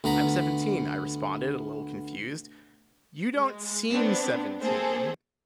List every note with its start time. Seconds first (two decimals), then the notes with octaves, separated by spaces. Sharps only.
0.04 D2 B3 A#5 B5
3.36 G#3
3.91 B3 C4 D4
4.61 A#3 C4 G#4 A4 C5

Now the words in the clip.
I'm 17, I responded, a little confused. You don't seem 17.